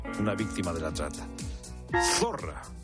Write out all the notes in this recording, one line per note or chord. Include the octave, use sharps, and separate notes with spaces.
A#3 C#4
F4 A5 A#5 G#6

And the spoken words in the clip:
una víctima de la trata. Zorra.